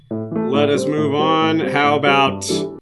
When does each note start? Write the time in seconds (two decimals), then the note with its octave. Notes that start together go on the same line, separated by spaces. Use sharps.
0.11 A2
0.31 E3 A3
0.54 A2
0.75 G3 C4
0.98 A2
1.19 G3 C4
1.41 A2
1.62 G3 C4
1.83 A2
2.06 G3 C4
2.27 G2
2.48 E3 G3 D4 A4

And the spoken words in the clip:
Let us move on. How about